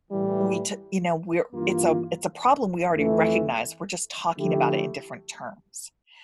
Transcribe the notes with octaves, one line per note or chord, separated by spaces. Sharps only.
A2 E3 G3
G2 E3 A#3 F4
F2 E3 A3
D3 F3 A3 E4 G4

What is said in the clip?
we t- you know we're it's a it's a problem we already recognize we're just talking about it in different terms